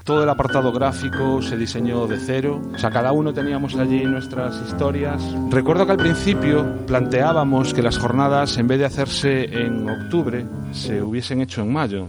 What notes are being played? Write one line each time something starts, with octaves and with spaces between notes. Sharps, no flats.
E6
A#2 F6
F#3 B3 D4 F#6
F2
F#6
C3 E3 A3 C#4 G6
C#3 G#6
E3 G3 B3
C3 G6
F3 A3 C#4
A2 G#6
G#6
F#3 A#3 D4
C#2 G6
C3 D#3 G3 C4
C#3 F#6
E3 A3
F2
C3 D#3
C3
E3 G3 C4
C2 F#6
A#2 G3 C4 D#4
F#2
D3 F#3 B3
D2 F6
D3 F#3 B3 D4
G#2 F#6
E3 G3 A#3 C#4
C#3
F3 A#3
D2 G6
D3 G3 C4 F#6
G#2 G6
E3 A3 D4
C#2
B2 G3 B3